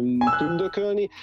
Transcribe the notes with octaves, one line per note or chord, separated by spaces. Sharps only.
G#5
E6
F#6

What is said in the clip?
tündökölni.